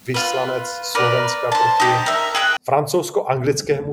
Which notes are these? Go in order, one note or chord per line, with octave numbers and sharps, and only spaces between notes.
F4 B4
A#4 B4 D5
C5 A5
D#4 G4
A#4 E5
G#4 G5 F#6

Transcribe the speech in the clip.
vyslanec Slovenska proti francouzsko-anglickému